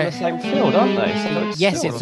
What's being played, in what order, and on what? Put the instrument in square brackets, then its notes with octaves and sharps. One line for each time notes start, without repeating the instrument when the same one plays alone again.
[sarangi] B3
[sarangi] G3 [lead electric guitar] A3
[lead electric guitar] A3
A3
[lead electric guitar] G3 [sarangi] G#3
[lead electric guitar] G#3 [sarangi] A3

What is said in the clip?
on the same field, aren't they? So it's yes, it's.